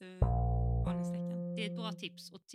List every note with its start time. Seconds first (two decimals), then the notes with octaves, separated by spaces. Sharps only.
0.21 A#1
0.86 F3